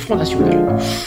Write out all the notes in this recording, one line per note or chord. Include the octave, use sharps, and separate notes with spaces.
F2 F#4
F#4
D3 F3 G#3
F4
A1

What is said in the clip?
Front National